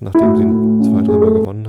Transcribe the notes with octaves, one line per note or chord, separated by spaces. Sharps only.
E4
A2 F#4
A2
C#4
A2 G#4
A4